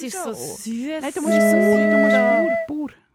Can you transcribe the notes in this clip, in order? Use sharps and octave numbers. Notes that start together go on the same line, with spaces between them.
G#3 E5